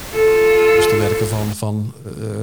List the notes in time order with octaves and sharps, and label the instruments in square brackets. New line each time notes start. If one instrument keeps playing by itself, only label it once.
[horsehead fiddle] F4 A4